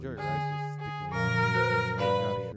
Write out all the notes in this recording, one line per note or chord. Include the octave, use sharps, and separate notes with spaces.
D3 G#4
G#4
A#2 F3 A#4
F#4 B4 C5
B4 D5 F5